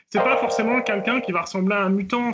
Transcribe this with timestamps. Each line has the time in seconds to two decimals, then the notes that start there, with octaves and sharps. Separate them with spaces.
0.17 A#4 C5 D5 D#5 F5 G5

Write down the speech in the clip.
C'est pas forcément quelqu'un qui va ressembler à un mutant.